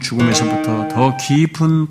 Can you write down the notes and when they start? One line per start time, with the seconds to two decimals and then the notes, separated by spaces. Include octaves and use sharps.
0.19 E3
0.31 D#3 G5